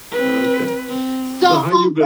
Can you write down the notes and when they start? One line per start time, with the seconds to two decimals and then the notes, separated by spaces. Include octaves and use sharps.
0.11 C4 B4
0.89 C4